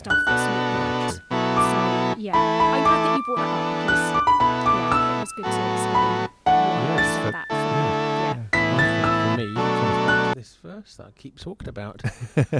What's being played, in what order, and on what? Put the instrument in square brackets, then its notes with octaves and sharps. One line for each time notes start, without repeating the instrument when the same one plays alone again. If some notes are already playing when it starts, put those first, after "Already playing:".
[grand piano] F#6
[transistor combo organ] B2 B3 D4 F#4 A4 [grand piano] F#6
[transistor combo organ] B2 F#3 B3 E4 A4
[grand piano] D6
[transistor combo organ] E3 A3 E4 A4 [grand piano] B5
[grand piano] B5
D6
[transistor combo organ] E3 B3 D4 A4
[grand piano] F#6
D6
B5
[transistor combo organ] B2 B3 E4 A4 [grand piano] B5
[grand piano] D6
E6
[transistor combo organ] A2 F#3 B3 F#4 A4
[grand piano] B5
[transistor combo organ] E3 A3 D4 [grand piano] F#5
[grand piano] A6
[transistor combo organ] D3 A3 E4 A4
[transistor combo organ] A2 E3 B3 E4 [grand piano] B6
[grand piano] A6
E6
[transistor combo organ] B2 F#3 A3 D4 A4
[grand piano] F#6